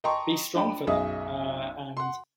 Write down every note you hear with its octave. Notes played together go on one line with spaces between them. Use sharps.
D#5 G5 A5 A#5 C6 C#6
D4 D#5 G5 B5
B1 F#2 G#4 D#5 E5 D#6
F#5 C6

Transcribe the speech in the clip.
be strong for them. Uh, and